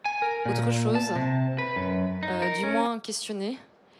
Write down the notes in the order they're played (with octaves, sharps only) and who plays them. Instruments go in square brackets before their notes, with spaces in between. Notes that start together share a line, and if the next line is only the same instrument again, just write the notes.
[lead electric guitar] G#5
A#4
A#2
A5
C3
B4
F#2
D#4
A#4
C#4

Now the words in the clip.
autre chose, du moins questionner.